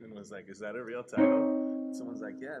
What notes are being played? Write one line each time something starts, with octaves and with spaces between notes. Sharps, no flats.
C4 D#4 C5 C#5